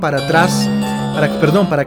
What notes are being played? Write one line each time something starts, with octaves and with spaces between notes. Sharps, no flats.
C#3 G5
C#2
A5
C#2
A#5
C#2
C#2 A5
C#2
C#3
C#2
F3